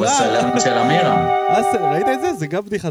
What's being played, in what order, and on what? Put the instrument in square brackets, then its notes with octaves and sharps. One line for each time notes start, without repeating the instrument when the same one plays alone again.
[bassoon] G4 [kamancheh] D#5 F#5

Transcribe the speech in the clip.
בסלון של אמירם. ראית את זה? זה גם בדיחה